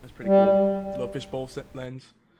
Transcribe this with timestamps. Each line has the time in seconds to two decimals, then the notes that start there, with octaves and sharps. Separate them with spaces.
0.25 G3